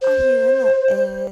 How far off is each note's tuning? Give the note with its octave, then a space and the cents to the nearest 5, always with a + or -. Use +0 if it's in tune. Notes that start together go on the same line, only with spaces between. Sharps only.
C5 +15